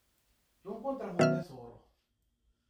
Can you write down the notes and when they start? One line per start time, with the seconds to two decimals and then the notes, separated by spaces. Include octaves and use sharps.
1.19 F#2 B2 D#3 F#3 E5 F6